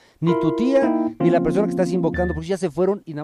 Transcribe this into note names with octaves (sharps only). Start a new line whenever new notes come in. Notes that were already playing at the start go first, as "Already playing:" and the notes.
E4 F4 A#4 B5 C6
A#3 D#4 E4 G5
F3 A#3 C4 C#4 F4
D#2 A6